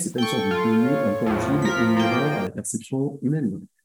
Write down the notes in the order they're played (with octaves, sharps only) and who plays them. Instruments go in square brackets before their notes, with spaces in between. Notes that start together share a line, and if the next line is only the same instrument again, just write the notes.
[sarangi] A4 [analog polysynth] G5 C#6
[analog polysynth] F4
[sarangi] C#5
[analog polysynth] E2 A2 [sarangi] F3
[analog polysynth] A#4 B6
A#3 G5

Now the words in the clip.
C'est pas une sorte de données intangibles inhérents à la perception humaine.